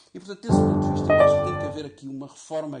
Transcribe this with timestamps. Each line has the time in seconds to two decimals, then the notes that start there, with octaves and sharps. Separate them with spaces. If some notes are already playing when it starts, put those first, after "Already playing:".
0.49 G1 F2 D3 G3
1.10 D#5
1.20 D5